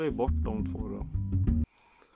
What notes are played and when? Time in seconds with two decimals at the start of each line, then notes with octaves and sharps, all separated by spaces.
0.10 C4
0.27 D#2
0.44 G3
0.59 F2
0.79 B3
1.00 D#3
1.14 G2
1.32 F#2
1.47 D#2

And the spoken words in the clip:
vi bort de två då.